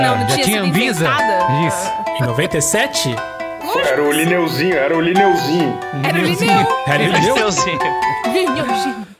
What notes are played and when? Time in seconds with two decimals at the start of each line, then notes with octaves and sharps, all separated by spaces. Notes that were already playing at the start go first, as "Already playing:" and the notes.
Already playing: G5
0.08 B4
0.31 F#4
0.53 D5
0.74 F#4
0.97 B4
1.18 E4 A5
1.40 C5
1.62 E4
1.85 A4
2.06 E4
2.29 C5
2.51 E4
2.73 A4
2.94 E4
3.12 E5
3.17 C5 F#5
3.40 E4
3.61 A4
3.83 F#4 F#5
4.05 D5
4.27 F#4
4.49 B4
4.72 F#4
4.94 D5
5.15 F#4 G5
5.38 B4
5.60 F#4
5.82 D5
6.04 F#4
6.26 B4
6.48 F#4 G5
6.70 C5
6.91 F#4
7.14 A4
7.36 F#4
7.58 C5
7.80 F#4 A5
8.02 A4 B5
8.24 F#4 E5
8.46 C5 F#5
8.69 F#4 G5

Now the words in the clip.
Não, não Já tinha tinha sido Anvisa? inventada? Isso. Em 97? Foi- era o Lineuzinho, era o Lineuzinho. Era o Lineu. Era deu? Lineuzinho. Lineuzinho.